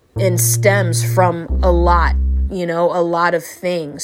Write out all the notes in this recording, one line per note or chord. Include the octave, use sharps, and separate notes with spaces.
A#2
C2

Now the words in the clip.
and stems from a lot, you know, a lot of things.